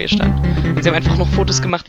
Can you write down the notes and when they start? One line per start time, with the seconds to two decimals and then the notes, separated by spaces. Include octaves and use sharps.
0.12 G#3
0.22 C#2 G3
0.43 F3
0.57 D#3
0.64 C3 E3
0.77 D3
0.85 D#3
1.05 C#2 E3
1.32 F#3
1.47 C3